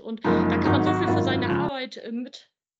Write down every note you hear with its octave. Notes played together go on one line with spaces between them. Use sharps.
F#1 F#2 F3 G#3 D#4
G#1 G#2 D#3 F#3 D#4
F#4
G#1 F#2 D#3 F#3 F4
C#3 F3 G#3